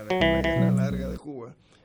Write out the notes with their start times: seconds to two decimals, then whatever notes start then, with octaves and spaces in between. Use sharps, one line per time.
0.10 F#3
0.20 C2 E3
0.44 E3
0.56 B2 F#3
0.91 B1